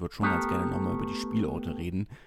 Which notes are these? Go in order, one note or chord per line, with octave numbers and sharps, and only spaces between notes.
A3 B3 G4 A4 A#4